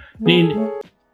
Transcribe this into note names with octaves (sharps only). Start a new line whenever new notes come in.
A3
B3 G#4
A4
G#3
A3 C#5